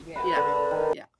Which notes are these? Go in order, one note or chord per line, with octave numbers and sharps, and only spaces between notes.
B4
D3
D#3